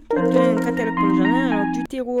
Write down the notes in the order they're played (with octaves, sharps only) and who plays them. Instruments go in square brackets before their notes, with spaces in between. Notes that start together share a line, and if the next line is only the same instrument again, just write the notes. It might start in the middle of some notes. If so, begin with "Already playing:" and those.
[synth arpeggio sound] A#4
[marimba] F3 C4 D#4 [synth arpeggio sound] C5
[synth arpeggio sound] C5
A#4
A#5
[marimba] F3 C4 D#4 [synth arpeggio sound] C6
[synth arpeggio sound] A#5
G#5